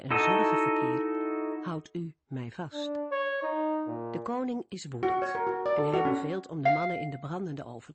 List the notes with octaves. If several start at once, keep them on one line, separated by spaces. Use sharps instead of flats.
D#4 E4 F#4 A4 D#5
D4
C#5
D#4
A#2
F#4
C#5
A#4
F#4
D5
A4
F#4
C#4
F5